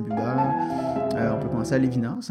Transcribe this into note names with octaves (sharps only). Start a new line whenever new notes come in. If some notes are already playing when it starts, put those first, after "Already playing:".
Already playing: G#3
F5
B3 G#5
A5
E3 G#5
C3 F5
E5
F5
G#3 E5
C5
D2 D5
E3
B3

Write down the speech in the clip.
Buber. On peut penser à Lévinas.